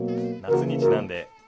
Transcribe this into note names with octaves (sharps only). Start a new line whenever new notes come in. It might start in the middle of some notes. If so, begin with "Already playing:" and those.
Already playing: B2 F#3 A#3
C#3 E3 A#3 F#4 A#4
F#4 A#4